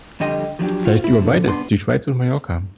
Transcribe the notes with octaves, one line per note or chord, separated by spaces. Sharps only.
F2 D3 G3 D#5 G5 C6
F3 F#3 D4 G4
F4 F#4
E4
A#2 D3
C2 B3 D4 A#5 C6